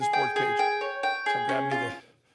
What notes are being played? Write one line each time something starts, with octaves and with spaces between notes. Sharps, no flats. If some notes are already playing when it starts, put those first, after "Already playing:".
Already playing: G#4
G5
G#4
G5
C#5
G5
G#4
C#4
F4